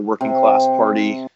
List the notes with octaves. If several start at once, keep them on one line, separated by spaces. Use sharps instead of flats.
C3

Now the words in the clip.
working class party